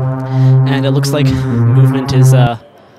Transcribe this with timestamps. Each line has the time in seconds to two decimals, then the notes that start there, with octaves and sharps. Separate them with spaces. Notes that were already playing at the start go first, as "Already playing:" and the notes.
Already playing: C3
0.89 C#3
1.20 C3
1.51 A#2
1.72 C3
1.92 C#3
2.13 C3